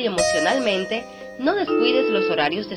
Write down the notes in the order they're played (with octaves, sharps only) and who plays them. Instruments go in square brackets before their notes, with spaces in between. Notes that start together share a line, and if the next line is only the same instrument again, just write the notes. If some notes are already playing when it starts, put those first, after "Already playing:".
[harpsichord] D#5 [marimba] F5
[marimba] D#4 F4 [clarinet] A4